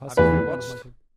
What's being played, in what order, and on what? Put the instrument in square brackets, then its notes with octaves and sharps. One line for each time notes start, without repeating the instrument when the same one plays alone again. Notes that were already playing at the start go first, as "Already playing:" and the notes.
[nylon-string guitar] E2 E3 A3 [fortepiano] B4